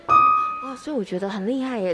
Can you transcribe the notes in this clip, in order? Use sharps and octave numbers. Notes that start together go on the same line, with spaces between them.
D6 D#6